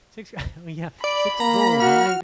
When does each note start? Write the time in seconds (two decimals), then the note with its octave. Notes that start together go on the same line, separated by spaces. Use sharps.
1.04 D5 B5
1.40 A#3 A#5
1.80 F#4 F6